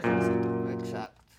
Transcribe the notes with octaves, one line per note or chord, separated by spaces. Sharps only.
F#2 A#2